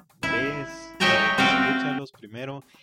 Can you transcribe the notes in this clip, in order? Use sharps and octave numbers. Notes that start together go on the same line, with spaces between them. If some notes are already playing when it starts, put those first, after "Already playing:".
E4
C#5 D#5 E5 G5 G#5 A#5
C4 F#4 E5 F5 G5